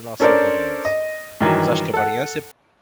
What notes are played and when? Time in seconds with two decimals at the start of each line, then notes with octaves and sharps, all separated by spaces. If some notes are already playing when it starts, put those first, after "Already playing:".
0.20 C#4 D4 A4 A#4 C5 D5
0.85 D#5
1.41 G2 D#3 E3 F#3
1.94 A4 F#5